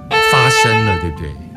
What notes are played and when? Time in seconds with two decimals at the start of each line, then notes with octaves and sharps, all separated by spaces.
0.11 A4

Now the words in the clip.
发生了，对不对？